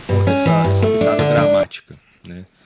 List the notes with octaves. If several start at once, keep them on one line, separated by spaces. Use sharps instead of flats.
G2
C#4
E3
G2
A3
D4
D3
D4